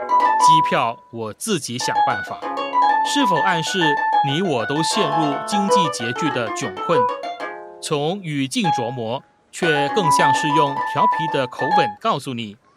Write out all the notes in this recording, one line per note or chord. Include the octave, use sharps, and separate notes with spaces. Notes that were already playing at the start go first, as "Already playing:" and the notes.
Already playing: B2 G#3
B5
B5
A5
B5
A5
G#5
F#5
F5
C#3 F3
C#5
B5
G#5
A5
A5
B5
A5
A5
F#5
A5
A5
G#5
F#5
F5
F#5
A5
B2 A3 F4 A5
A5
G#5
F5
F#5
G#5
B4
D5
F#5
A4
G#4
F#4
F4
F#4
A4
B4
C#5
F5
F3 G#3
G#5
F#5
G#5
F#3 C#4
B5
A5
A5
B5
A5
B5
A5
B5
A5
A5
A5
G#5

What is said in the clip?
机票我自己想办法。”是否暗示你我都陷入经济拮据的窘困？从语境琢磨，却更像是用调皮的口吻告诉你：